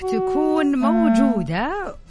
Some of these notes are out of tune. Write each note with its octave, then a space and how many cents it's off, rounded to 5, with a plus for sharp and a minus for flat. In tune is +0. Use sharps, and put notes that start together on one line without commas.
F#4 +20
A3 +40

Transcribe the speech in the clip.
تكون موجودة